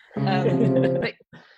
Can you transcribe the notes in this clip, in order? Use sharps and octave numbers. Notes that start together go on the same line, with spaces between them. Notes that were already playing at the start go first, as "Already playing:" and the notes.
C#3 G#3
F3
C3
C4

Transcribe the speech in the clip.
Um, but